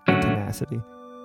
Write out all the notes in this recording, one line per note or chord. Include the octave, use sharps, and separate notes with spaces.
D3 F#3 A3 C#4 F#4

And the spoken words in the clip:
and tenacity.